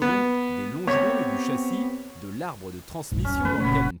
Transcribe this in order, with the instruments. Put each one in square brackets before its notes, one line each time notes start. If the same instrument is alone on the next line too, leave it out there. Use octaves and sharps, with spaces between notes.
[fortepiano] B3
[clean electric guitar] B3 C4 G4 [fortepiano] C#5
[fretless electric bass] A#1 G#2
[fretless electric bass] D1 F#2 [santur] C#4
[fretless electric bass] F3 A3 [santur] B4
[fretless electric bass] F1 A#2 C#3 [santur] C#5 F#5 B5